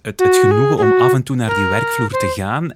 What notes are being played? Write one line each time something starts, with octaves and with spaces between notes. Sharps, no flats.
F#4
G#4
G#4
F#4
A#4
C5